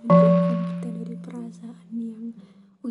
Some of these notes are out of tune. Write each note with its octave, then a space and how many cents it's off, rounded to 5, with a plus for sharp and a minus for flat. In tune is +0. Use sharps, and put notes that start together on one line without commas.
F3 +0